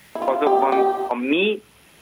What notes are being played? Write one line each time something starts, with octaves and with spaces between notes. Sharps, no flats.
E4
F4
G4
G4